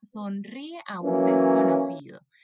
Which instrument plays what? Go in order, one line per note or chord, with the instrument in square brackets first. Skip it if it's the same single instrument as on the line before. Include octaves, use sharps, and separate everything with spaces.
[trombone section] E3 F#3 A#3 C#4